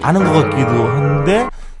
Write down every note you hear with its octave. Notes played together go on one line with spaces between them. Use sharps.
G2 D#3 G#3 B4
A#4
A4
G#4
A4
G#4
G4
G#4
B4
A#4
G#4
F#4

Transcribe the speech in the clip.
안한 것 같기도 한데 한